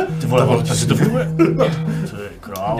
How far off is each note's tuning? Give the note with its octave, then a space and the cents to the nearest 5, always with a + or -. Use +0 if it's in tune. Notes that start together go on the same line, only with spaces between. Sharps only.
D#3 +40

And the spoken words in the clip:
ty vole, vole, takže to funguje. To je krávo.